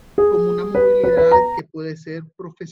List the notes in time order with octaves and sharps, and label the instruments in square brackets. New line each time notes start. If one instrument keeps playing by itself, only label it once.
[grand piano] G#4
B4
B4
B4
A#5